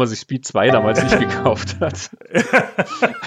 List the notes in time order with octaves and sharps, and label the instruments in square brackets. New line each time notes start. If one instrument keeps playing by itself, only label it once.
[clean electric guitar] G2 B2 [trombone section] A#3 G4 [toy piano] E5
[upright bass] F#2 E4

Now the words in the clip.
er sich Speed 2 damals nicht gekauft hat.